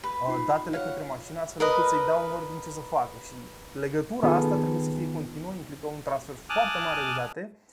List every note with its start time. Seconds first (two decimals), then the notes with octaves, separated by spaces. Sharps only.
0.04 B4
0.28 D#4 F4 C7
0.73 C#5 F5 F#5
1.60 A#4 B4 D#5
4.23 D#3 B3 F4 G#4 A4
6.50 G#5 A5 D6 D#6 F6 F#6